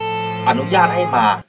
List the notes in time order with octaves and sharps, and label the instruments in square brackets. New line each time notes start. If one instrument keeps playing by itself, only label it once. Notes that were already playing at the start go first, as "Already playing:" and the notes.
Already playing: [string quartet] A2 F3 A4
G#4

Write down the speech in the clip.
อนุญาตให้มา